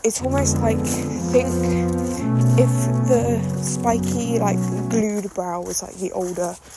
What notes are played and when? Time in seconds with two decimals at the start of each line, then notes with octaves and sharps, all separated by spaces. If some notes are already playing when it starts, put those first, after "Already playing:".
0.18 F2 D3 G#3 B3
1.19 F2 F3 B3
2.21 B2 A3 C#4
3.22 F#2 C#3 F#3 B3
4.23 B2 F#3 A3 C#4